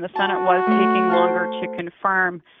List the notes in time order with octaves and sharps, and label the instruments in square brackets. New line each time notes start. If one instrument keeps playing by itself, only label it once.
[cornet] F#4 [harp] A5
[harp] A3 C#5
C5 A5 F6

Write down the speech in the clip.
the Senate was taking longer to confirm